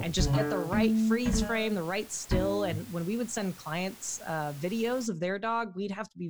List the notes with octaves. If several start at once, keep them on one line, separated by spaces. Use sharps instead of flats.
D3
C#3
D3
A3
G#3
A3
G#3
G#2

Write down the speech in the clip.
and just get the right freeze frame, the right still. And when we would send clients uh, videos of their dog, we'd have to be